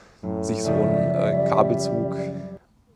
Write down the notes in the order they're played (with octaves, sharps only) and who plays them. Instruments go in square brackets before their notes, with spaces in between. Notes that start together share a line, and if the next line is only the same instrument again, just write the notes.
[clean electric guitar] F#2 [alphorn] A2
[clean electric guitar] F#2 C#3 F3 [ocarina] D5 [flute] E5
[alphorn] G3